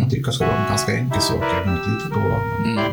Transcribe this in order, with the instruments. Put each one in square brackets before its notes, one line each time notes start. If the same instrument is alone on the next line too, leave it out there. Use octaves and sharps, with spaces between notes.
[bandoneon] F#4 E5 F#5 G#5
D#4 E4 G4 E5
E4 A#4 B4 D5 E5
G4 E6
A#4
A2 E4 G4 D5 C6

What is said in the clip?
man tycker ska vara en ganska enkel sak även ett litet bolag. Men mm.